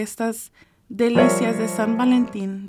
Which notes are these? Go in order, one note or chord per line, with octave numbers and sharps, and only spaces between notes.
F3 G3 A#4 C5 C#5 E5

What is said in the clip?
estas delicias de San Valentín